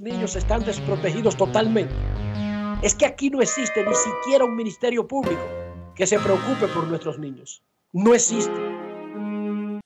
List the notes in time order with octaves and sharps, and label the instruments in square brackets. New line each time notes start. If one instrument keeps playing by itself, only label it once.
[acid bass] F#3
G#1
G3
C#3
D#3
C3
B2
C3
G1
G#2
G#3
D#1
[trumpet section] C5 D5 D#5
[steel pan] B4 D#5 [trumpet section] B5 D6
[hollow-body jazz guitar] F2 C5
[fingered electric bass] A#2 G#3 A3 [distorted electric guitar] D#3 [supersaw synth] C4 [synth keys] D#6 E6 G#6
[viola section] F3 G#3 C4 G#4
D#4
G#3